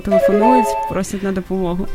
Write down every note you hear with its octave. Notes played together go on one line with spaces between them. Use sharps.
E5
C#5
G#4
A5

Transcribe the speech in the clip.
телефонують, просять на допомогу.